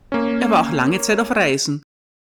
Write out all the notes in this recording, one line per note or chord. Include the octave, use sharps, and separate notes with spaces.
A#3 C#4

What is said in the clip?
Er war auch lange Zeit auf Reisen.